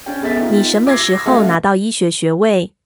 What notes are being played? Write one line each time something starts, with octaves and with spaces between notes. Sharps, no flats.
C#4 D4 D5 G5
E2 B3 A4 E5 A6 B6
D#4 F4
D6 E6 G#6 A#6 C7
A3 C#4 F#4 A4 E5 F5